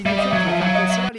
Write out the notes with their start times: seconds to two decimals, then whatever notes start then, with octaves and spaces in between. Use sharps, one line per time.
0.05 G3 E5
0.18 D#5
0.31 F#3 E5
0.47 F3 E5
0.61 F#3 F5
0.75 D#5
0.89 E5